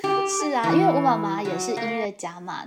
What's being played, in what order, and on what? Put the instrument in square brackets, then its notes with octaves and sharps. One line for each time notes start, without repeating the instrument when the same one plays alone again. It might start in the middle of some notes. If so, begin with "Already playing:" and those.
[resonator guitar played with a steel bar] G4
E3
F#3
A#3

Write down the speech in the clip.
是啊，因为我妈妈也是音乐家嘛。